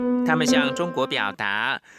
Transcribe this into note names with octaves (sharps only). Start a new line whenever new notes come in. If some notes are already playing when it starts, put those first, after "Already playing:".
Already playing: B3
C4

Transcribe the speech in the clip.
他们向中国表达，